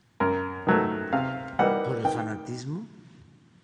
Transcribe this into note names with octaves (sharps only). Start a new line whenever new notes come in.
F#2 A#4
D#3 F#3 A3
C3 F5
E3 G3 A#3 D#4 F#5
D#3 G5